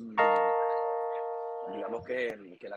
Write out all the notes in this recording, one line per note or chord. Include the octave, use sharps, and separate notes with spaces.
A#4 D#5 F5 A5 A#5 C#6